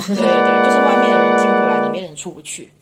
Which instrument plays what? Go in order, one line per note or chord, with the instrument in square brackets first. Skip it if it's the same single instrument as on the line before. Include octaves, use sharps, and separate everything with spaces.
[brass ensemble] G#3 A#3 F4 B4 D5 F#5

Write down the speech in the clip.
对对对，就是外面的人进不来，里面的人出不去。